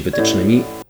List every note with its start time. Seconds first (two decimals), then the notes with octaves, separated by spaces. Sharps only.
0.13 D5
0.17 A1 A2 E3 A3 C#5